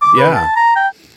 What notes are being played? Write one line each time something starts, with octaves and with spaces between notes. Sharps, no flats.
D6
B4
A5
A#5
G5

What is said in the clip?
Yeah.